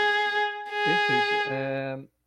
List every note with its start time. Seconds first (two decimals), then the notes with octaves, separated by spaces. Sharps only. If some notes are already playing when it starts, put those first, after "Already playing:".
Already playing: G#4
0.70 G#4